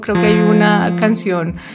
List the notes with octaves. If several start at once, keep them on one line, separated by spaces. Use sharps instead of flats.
F3